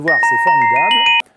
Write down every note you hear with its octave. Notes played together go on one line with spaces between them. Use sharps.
A#6
A#5
A#5
C7
D#7
F#7
D#7